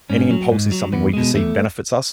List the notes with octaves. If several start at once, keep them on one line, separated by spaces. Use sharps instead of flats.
G#2 C#4
F#3
G#2
F#3
E2 B3
B2 G#3
E2 A3